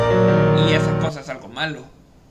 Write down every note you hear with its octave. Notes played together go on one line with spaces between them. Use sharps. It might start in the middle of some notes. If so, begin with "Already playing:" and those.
Already playing: A#1 A#4 D5
F#3
D#3